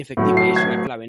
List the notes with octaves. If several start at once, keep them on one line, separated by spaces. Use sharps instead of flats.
A2 F#3 A3
C7
G#6